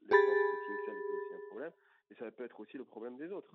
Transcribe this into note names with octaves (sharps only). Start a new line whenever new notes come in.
G4 G#4 B5 A6